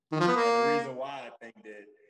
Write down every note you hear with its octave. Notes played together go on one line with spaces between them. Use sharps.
D#3
F3
B3
A#3